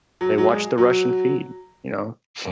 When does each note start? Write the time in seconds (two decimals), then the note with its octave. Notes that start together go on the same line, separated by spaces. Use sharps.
0.21 F#3
0.38 F#3
0.50 G#3
0.78 F#3